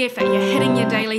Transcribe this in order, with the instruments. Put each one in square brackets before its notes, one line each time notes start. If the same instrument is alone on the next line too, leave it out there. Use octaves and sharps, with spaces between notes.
[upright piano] G3 [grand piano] C5
[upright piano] C3